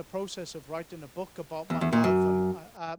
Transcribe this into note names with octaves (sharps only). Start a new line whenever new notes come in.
E2
E2
A#2
F#2